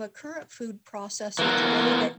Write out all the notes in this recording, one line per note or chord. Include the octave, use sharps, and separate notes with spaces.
E3 A#3 B3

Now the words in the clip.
a current food processor today that